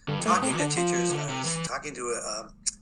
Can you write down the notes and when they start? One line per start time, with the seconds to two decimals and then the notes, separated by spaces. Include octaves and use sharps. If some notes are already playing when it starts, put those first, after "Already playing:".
0.08 G2 D3
0.19 F2
0.25 G2 A3
0.42 A2 C4
0.54 E3
0.60 D3 D4
0.77 F3 F4
0.94 F3
1.11 D3
1.29 C3
1.45 E3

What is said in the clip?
talking to teachers. I was talking to a, um,